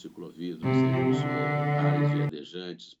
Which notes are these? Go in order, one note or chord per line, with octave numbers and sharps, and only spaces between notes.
C3
D3